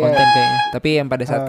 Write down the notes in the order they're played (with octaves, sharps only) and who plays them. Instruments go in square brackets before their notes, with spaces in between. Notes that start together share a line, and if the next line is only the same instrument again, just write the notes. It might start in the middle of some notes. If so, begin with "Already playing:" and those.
[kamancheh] G#5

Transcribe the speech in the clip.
konten kayaknya tapi yang pada saat Ah.